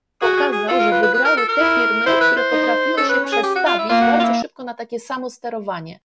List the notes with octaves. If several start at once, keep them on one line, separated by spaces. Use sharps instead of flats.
F#4 G#4
G#4
G#4
F4 A4
A#4
B4
B4
B4
A#4
A4
A#4
E4
E4 C5
B4
C5
D#4
C#4 A4
B4
G#4
G4
F#4
F4
E4
A#3 F4
F#4
F#4
F4
E4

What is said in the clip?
pokazał, że wygrały te firmy, które potrafiły się przestawić bardzo szybko na takie samo sterowanie,